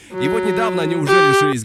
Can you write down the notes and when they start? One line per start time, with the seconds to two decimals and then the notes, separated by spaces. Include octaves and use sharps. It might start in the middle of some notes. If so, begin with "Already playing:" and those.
0.14 F#3
1.08 G4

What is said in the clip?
И вот недавно они уже лишились